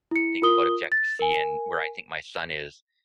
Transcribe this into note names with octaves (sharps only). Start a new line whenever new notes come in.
E4 C#7
F4 A#4 D#6 G7
A6
A#4 G#5